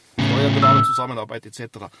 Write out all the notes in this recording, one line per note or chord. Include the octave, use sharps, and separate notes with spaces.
A2 C#3
E6